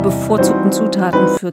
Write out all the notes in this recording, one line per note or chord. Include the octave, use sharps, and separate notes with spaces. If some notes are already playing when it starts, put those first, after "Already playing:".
Already playing: E2 C3 E3 G3 D#5 E5
E3 G3 C4 D#4 F#4 C5
E3 G3 C4 D#4 F#4 B4